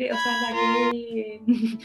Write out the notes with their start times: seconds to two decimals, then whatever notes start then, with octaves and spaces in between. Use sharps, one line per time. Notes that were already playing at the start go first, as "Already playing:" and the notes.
0.12 B5 G#6
0.53 F4 A#4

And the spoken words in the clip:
o sea, la que,